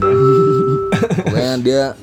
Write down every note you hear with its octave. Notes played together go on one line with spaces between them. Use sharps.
G4 E6